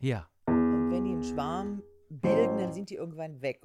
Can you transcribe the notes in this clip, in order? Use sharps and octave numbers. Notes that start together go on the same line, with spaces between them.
E2
A1 F#3 C5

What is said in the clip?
Ja. Und wenn die einen Schwarm bilden, dann sind die irgendwann weg.